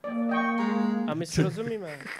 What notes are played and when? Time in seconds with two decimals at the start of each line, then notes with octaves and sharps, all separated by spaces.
0.04 A#3 D5
0.29 D#5 G5 C#6
0.59 G#3 A#5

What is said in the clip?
A my si rozumíme.